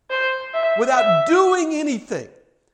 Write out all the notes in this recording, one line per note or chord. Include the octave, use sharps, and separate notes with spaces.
C5
E5
E5